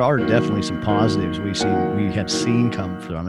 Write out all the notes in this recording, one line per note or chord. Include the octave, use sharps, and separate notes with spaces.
D#3 F#3 A#3
D#3 F#3 A#3
D#3 F#3 A#3 F#5
D#3 F#3 A#3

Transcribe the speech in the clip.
are definitely some positives we've seen we have seen come from